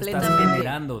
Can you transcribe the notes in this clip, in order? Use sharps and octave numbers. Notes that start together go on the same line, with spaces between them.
F#3
E3 E5
F#3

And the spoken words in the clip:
estás generando